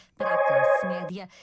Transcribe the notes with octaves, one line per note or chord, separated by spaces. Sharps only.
C5 C#5 D#5 G#5